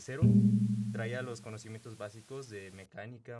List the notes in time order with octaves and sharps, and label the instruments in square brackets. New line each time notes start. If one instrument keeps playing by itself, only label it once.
[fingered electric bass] A#2 G3 G#3